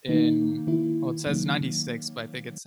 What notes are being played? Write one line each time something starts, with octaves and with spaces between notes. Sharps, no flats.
D#3 A#3 D#4
D#3 A#3 E4
D#3 F#3 A#3